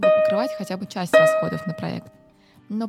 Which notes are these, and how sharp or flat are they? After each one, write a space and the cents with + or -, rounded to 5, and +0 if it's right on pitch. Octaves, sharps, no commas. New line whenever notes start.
D#5 -5
D#5 +20